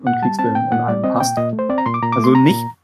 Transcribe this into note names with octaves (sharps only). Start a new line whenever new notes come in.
A#2 F#5
G3 A5
C4 A5
A#2 G5
A#2 F#5
G3 D5
C4 D#5
A#2 G5
A#2 D#5
A3
C5
C4 D5
A#5
A#2 C6
D6
A#2 A#5
D6
A3
C6
C4 A#5
A#2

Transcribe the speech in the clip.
und Kriegsfilm und allem passt. Also nicht